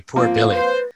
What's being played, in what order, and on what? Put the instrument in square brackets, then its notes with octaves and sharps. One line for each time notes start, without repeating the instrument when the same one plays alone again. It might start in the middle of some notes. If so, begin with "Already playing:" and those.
[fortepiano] F3 A#3 C4 [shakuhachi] F4 [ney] F5
[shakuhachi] B4 [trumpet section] C5